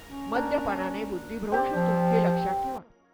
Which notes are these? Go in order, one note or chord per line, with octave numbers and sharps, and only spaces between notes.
C#4
A#3 D4
C4 G4 D5
F3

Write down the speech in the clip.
मद्यपानाने बुद्धिभ्रंश होतो हे लक्षात ठेवा.